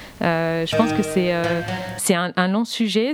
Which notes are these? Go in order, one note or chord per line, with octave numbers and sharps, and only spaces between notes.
D#3
F3
F#3